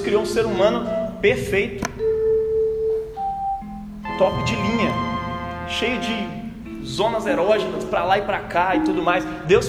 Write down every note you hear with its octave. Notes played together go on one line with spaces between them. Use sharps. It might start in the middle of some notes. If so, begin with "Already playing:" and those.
F4
F4
E5
A4
G5
E2 F3 A5 C6
D4
F#4
D#4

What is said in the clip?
criou um ser humano perfeito. Top de linha, cheio de zonas erógenas para lá e para cá e tudo mais. Deus